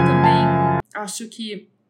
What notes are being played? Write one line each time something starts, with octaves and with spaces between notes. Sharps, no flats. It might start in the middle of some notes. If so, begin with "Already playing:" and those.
Already playing: F#2 C#3 F3 G#5
A5